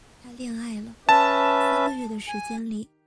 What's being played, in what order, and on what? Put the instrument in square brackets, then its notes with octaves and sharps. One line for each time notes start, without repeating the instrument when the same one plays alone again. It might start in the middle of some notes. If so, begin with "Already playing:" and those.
[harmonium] C#4 B4 E5 [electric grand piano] A5
[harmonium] G#5